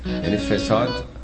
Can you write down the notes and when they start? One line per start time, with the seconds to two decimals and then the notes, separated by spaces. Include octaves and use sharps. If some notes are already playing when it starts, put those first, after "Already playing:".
0.05 F#3 D#4
0.24 D#4
0.38 C#4
0.52 C#4
0.69 C#3 F3
0.87 B4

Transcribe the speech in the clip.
یعنی فساد